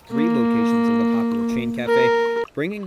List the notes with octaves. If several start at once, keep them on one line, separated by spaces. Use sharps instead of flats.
A#3
A#4